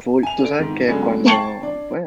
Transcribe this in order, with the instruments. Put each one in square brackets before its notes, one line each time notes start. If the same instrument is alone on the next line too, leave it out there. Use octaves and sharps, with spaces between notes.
[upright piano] G#5 F7
D3 D7
G#2 D#3
D3 F#3 G#3 B3 C#4
G5 A5 C#6 G#6 A6 C7
D4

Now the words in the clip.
full. Tú sabes que cuando, pues,